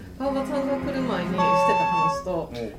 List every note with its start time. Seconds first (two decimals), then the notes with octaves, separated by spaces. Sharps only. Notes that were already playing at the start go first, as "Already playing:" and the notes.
0.21 C3 F3 G#3
1.38 C#5 A5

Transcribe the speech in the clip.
川端さんが来る前にしてた話とうん。